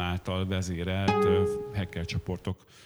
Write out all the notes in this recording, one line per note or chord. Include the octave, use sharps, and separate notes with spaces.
G#4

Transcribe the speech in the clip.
által vezérelt hacker csoportok